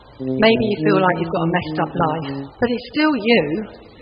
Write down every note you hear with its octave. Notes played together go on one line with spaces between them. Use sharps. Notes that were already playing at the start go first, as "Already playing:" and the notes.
C3
B2
D#3
E3
E3
D#3
C#3
C#3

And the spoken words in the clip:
maybe you feel like you've got a messed up life, but it's still you.